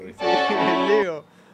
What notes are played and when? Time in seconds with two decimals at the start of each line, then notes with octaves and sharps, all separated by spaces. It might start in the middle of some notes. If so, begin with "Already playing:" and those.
0.20 C#4 F#4 A4 D5
0.55 A3 C#4 E4